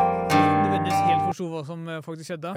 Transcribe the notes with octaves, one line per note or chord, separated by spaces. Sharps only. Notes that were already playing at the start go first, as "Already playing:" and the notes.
Already playing: F2 F3 G3 A#3 C4
G2 D#3
G3